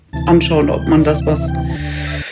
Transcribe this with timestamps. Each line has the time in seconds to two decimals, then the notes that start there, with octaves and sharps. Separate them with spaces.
0.13 D2 C3 E3 A5
0.53 G5
0.94 D5
1.09 G5
1.22 E5
1.48 G5
1.70 A5
1.75 D2 D3 G5
2.07 E5